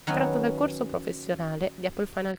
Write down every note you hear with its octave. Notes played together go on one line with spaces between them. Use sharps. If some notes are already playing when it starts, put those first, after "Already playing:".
D#3 F#3 B3 C#4